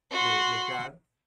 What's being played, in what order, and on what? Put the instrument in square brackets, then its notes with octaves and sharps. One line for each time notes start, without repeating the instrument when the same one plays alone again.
[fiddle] F#4 C6